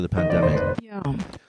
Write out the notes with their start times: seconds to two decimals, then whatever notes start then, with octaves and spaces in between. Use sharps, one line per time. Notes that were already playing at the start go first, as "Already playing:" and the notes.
0.17 D#3 D#5
0.30 D5
0.35 F1
0.43 C5
0.51 F1 B4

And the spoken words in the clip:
the pandemic, yeah